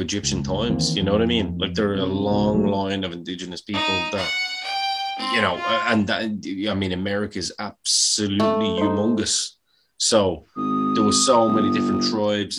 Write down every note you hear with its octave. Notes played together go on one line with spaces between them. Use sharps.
C#2
D#3 E3 A#3 C4
F2
F#2 C3
C#2 G#2 B2
A#1 F#3 A3
D#4
F#5
G5
C4
F4
A3
D#4 C5
G#1 D#6
G1